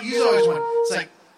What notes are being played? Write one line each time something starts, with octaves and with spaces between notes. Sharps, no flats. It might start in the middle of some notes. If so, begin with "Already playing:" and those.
A#4